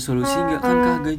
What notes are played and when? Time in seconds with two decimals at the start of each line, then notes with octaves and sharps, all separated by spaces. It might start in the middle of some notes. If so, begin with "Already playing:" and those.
0.22 C#4
0.63 B3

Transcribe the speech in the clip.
solusi nggak? Kan kagak